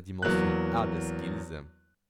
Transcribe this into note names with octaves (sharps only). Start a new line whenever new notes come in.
E2 F#3 A#3 F#6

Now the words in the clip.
dimension hard skills,